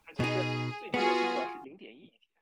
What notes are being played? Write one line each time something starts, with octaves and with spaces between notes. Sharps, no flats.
B2 D#4 G#4
B3 F4 F#4 G#4